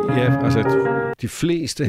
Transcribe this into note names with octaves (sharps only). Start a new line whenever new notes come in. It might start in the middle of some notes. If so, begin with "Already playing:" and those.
Already playing: G#4
C#3
C#3
C#3
G4 A#4
A#3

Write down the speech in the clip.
Ja, altså de fleste...